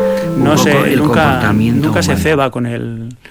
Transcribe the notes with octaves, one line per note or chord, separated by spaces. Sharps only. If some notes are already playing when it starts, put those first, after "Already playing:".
Already playing: G3 A4 C5
E3
G3
D3
E2
D3
D3
G3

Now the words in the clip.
mm. no un poco el nunca, comportamiento Nunca se ceba con el